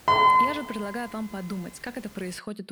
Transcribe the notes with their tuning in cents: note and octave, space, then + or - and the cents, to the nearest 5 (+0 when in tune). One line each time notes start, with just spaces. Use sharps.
C6 -40